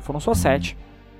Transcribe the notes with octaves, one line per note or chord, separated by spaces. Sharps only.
F2